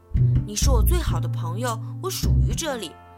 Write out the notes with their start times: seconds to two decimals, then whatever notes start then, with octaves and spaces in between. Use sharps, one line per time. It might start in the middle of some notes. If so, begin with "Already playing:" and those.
0.14 G2 B2
0.35 D4
0.62 A#1 E2
1.07 A#2 C#4
2.23 C2 A#2
2.51 F#3